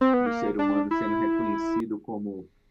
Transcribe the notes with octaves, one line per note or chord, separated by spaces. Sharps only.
C4
B3
A#3
D4
E4